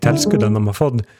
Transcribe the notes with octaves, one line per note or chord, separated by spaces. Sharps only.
D3
E4
D4
G#3